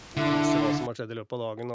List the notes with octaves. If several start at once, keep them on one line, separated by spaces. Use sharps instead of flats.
D3 E4